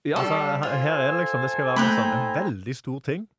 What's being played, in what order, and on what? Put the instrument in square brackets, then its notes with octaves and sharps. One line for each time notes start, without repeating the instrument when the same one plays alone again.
[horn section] G3 [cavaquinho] A4
[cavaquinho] F4 [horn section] A4 C5 G#5
[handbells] A3 A#3 F#6 [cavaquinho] D#4 G5 B5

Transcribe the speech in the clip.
Ja. Altså, her- her er det liksom Det skal være en sånn En veldig stor ting,